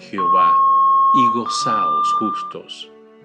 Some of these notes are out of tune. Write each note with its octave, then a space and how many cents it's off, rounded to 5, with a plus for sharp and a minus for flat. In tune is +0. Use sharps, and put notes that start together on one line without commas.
C#6 -40
D6 +25